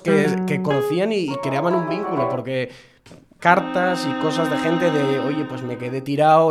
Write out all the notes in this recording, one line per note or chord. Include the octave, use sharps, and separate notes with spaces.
G3
F#3
G#4
A#4 C#5
G#3 E4
E4
G#3 E4 G4
F#4 D5
G3 E4 C#5
C4 D#4